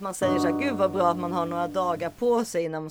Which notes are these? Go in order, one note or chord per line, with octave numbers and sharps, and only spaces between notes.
G2 D#4 F#4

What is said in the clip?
man säger så här, gud vad bra att man har några dagar på sig innan